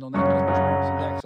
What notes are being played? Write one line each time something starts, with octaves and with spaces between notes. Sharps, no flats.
F#2 C#3 F#3 C#4 C#6
F#2 C#3 F#3 C#4